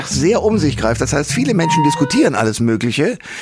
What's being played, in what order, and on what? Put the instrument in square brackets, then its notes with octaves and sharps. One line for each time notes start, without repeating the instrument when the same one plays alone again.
[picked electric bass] E2 G#3
C2 A2 G3
C#3 E3
[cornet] A#5
B4